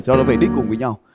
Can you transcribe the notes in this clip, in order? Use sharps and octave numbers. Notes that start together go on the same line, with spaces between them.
D#2 D3 F#3 A#3